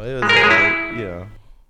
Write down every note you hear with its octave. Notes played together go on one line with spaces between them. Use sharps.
G#3
A#4
G#4
G#3
E4